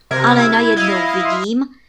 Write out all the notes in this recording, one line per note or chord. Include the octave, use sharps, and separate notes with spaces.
C3 A#4 G#6
E4
E4 D#5 F5
C6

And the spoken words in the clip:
ale najednou vidím,